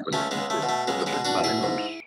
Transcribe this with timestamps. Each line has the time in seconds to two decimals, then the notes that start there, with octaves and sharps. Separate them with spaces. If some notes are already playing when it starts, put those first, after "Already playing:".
0.13 C#2 A3 C#4
0.31 G#3 B3
0.37 C#2
0.50 A3
0.62 B2
0.69 A3
0.87 C#2 G#3 B3
1.06 G#3 B3
1.13 B2
1.25 D4 F#4
1.38 B2
1.44 E4 G#4
1.63 G#2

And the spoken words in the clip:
Sí, ho hem de fer. Vale, doncs